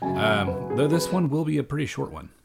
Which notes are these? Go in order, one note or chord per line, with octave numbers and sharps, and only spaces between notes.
F#2 C#3 F#3 G#5
F#5
B4
G#4
B4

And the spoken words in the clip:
Um though this one will be a pretty short one.